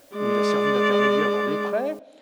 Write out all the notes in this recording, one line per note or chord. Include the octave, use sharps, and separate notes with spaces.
G#3 D5